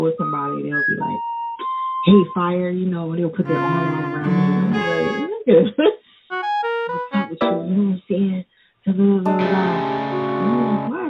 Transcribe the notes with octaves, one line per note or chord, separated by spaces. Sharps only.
D#6
G#6
A#5
C6
C#3 F4
D3 F#3
G#4 C#5
F#4
G#5
A#4
B4
C#4
A#3 E4 G4 B4 D5 E5
G#3 D4
C#3 A3 G4
F#4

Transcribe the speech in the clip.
with somebody, they'll be like, hey, fire, you know, and they'll put their arm all around me. And I'll be like, what's up with you? You know what I'm saying? Blah. And I'm like, why